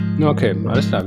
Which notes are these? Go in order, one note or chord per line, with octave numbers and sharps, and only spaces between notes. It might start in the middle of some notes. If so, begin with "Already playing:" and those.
Already playing: G#2 F3 G#3
G#2 F3 G#3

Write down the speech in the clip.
Okay, alles klar.